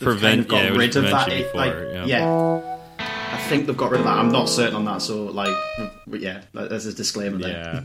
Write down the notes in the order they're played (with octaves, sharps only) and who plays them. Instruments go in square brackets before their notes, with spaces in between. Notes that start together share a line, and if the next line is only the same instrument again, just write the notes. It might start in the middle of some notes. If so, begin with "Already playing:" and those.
[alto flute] C#5
[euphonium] E3 [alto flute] F#5
[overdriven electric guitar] A3 B3
[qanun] E3 G#3 A#3 C4
[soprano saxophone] D#5 [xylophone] D#6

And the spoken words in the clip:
prevent. kind of yeah, rid of that. It, like, yeah. yeah. I think they've got rid of that. I'm not certain on that, so like, yeah, there's a disclaimer there.